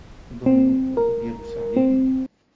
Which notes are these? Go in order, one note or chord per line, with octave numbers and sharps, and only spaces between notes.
C4
A#4
C4